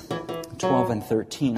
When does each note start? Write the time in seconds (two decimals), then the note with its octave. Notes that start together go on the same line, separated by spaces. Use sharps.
0.11 E3
0.29 E3
0.63 F#3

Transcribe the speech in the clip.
12 and 13.